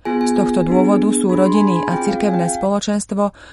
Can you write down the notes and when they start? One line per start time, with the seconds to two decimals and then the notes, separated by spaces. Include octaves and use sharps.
0.05 B3 F4 G#4 G#5
0.21 G#5
0.37 G#5
0.68 B3 D4 G#4
1.29 D4 G#4 B5
1.46 C6
1.55 G#5
1.61 B5
1.76 G#5
1.91 C4 F4 G#4 G5
2.08 F5
2.23 G#5
2.34 G5
2.45 F5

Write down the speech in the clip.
Z tohto dôvodu sú rodiny a cirkevné spoločenstvo